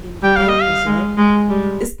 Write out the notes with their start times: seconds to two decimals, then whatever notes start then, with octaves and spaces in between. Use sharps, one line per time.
0.23 G3 G5
0.36 F5
0.49 D#5
0.62 F5
0.86 G#3
1.18 G#3
1.50 G3